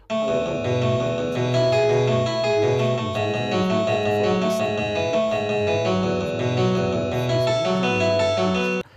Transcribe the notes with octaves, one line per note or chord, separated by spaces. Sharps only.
A3
E2
E2
B2
A3
E2
E2
B2
E4
G#4
B2
A3
E4
G#4
B2
A3
A3
G#2
G#2
F#3
A3
G#2
G#2
F#3
A3
G#2
G#2
E3
A3
G#2
G#2
E3
F#3
E2
E2
B2
F#3
E2
E2
B2
E4
A4
F#3
B3
E4
A4
F#3
B3